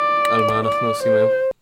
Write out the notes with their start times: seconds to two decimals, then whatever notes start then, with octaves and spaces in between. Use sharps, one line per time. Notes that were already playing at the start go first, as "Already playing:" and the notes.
Already playing: D5
0.65 D5
1.03 C5